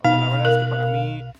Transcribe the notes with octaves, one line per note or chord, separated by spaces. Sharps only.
B2 D#4 F5
A#4